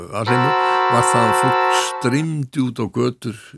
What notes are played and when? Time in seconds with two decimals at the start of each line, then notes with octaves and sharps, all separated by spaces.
0.27 F#4 A#4 C5 A5 B5 E6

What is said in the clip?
Alheimur var það að fólk streymdi út á götur